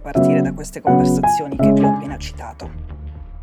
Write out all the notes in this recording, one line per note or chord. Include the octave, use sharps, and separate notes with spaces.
C#3 F#3 B3 E5
C#3 F#3 B3 F#5
G#5
C#3 G#3 C#4 E5
G#5